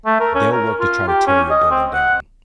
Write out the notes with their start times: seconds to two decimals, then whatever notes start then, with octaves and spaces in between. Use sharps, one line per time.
0.06 A3
0.20 A#4
0.35 C#4
0.52 A#4
0.80 F4
1.08 G4
1.27 C#4
1.50 D#5
1.71 C4
1.93 F#5